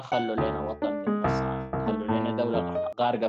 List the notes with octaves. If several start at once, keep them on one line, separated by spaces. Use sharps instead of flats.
F#5
D2
D4
G#3
C2
C2
A3
A2
F2
D#5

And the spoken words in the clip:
خلوا لنا وطن نتوصى عليه خلوا لنا دولة غارقة